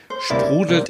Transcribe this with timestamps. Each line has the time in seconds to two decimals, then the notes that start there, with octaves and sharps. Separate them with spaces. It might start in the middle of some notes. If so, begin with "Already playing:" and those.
0.10 C5
0.30 D2 C3 G3 A#3 E4 D5
0.69 C3 G3 A#3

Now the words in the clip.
sprudelt